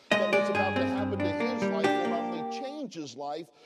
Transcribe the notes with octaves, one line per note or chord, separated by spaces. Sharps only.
G#3 D#5
G#3 D5
G2 G#4
C4
G2
D4
A#3
G3
D4 G4
A#3